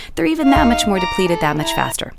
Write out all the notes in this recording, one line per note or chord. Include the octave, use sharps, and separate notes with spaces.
D#4 F5
A#5 D6
A4
E4 A#5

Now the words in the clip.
they're even that much more depleted that much faster.